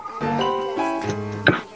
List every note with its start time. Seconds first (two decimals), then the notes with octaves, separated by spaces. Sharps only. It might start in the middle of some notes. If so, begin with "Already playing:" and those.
0.21 G1 A#3 A4
0.38 G4 C5 F#5 B5 F#7
0.76 C#4 E4 G5 G#5 B5
1.03 G#2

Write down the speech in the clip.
online class is more harder